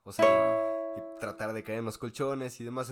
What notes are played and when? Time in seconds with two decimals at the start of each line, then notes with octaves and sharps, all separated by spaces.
0.19 E4 C#5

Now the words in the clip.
O sea, y, y tratar de caer en los colchones y demás.